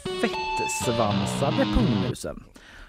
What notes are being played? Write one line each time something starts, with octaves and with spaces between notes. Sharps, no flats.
F#4
A5
F#2 D5
B1
G#3 D#4
B2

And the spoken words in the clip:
fettsvansade pungmusen